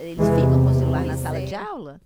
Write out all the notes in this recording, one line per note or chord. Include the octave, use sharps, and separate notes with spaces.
E2 C3 E3 G#3